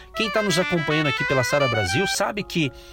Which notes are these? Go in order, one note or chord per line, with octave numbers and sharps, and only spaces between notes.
E5
D5
C5
E4
D4
E4
F#4
A4
B4
C5
B4
C5
D5
F#5
G5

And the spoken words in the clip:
Quem está nos acompanhando aqui pela Sara Brasil sabe que